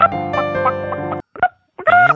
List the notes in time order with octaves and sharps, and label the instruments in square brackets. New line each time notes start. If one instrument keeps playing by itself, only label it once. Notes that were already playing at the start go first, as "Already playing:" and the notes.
Already playing: [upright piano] G2 [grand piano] G5
[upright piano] D3 F3 [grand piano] F5
[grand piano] D5
[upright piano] G2 [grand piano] C5
[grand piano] D5
[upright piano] D3 F3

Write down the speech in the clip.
buck, buck, buck, buck.